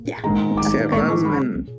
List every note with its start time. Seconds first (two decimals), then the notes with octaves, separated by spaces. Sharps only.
0.24 G#2 D#3 G#3 A#5
0.57 D6
0.91 G#2 D#3 G#3 C#6
1.25 B5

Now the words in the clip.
Ya. Hasta caemos mal.